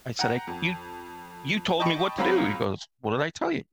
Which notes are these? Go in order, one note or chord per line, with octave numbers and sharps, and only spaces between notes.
F#5 G5 A#5
F2
D#5 G5 A5 B5 C#6
C#2 F#3 C4 F5 A#5 B5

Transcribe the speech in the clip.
I said, I, you, you told me what to do. He goes, what did I tell you?